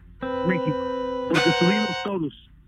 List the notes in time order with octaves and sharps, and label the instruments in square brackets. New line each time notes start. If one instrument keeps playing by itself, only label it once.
[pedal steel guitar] C4 [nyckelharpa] B4
[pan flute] B4 [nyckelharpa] C5 A#5 [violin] F#5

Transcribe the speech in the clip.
México, porque estuvimos todos.